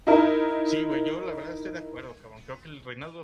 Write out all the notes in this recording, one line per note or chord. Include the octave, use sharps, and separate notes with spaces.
D#4 E4 A#4